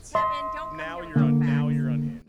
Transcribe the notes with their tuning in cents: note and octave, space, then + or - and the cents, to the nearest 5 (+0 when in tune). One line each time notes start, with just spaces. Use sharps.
D#5 +45 C6 +0
D3 +0 A#3 +0